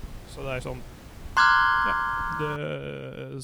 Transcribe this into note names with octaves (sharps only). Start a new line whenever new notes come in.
A#5 C6 D6 F6 F#6 G#6